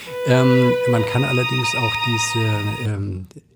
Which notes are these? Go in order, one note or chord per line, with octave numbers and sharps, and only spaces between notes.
B4
A#5 D#6